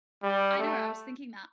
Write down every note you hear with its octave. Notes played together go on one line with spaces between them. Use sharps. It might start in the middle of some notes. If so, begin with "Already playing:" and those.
G3
A3